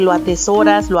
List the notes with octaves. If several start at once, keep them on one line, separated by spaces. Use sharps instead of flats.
D#4
D#4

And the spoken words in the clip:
lo atesoras, lo